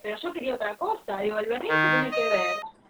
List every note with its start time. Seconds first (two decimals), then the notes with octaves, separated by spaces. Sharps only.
1.69 D#3
2.12 D#5